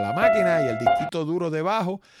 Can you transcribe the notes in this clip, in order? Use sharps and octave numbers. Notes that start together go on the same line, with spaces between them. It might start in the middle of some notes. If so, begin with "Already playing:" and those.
Already playing: F5
E5
F5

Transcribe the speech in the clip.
La máquina y el disquito duro debajo.